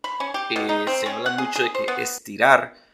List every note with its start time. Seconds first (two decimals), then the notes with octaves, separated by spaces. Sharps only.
0.04 B5
0.20 C#4
0.34 G4
0.56 B2
0.69 D#4
0.87 C4
1.06 C#4
1.26 F#5
1.38 G#4
1.56 G#4
1.75 C5
1.88 B3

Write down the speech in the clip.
se habla mucho de que estirar